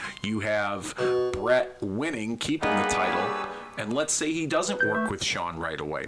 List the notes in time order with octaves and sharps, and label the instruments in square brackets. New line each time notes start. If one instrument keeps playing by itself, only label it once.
[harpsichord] C6
B2
[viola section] G3 G#4 B4 [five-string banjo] A#3 D4 [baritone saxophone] B3 [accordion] D#4 D#5
[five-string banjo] A#3 D4 [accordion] G4 C#5 E6
[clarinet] B4
[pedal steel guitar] D#3 G6
[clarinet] A3 [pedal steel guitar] E5